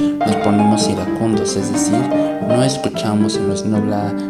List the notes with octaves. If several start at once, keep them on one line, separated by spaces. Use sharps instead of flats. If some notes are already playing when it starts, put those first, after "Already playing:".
D#3 F5
F#5
C4 F5
G#5
D#4
G#3
D#3
C4
D#4 F#5
F5
G#3
D#5
D#3
C4 D#5